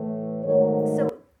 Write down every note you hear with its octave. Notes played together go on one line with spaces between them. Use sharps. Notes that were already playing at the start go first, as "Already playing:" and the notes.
Already playing: A2 E3 A3
G#2 D#3 F#3 A3 C#5